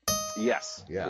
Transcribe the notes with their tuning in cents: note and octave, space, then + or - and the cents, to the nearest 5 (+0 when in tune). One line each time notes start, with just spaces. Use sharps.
D#5 +5